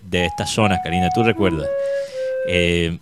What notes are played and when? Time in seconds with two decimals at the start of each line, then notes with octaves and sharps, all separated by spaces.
0.16 G#5
0.60 F#5
0.89 F#5
1.35 E4
1.59 C#5
2.11 C5